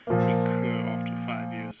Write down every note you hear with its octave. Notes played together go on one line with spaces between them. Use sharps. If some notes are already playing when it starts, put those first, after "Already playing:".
A#2 F3 A#3